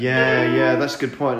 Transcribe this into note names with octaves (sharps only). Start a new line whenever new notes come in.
A#4
A4
E4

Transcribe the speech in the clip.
Yeah, yeah, that's a good point.